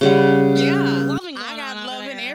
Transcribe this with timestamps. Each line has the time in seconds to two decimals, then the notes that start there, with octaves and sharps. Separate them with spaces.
0.01 C#3 G3 F#5